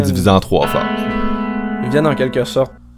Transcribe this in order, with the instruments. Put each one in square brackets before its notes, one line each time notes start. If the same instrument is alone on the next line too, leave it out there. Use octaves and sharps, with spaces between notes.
[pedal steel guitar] G#3 A3 B3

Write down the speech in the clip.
divisé en trois phases. Ils viennent en quelque sorte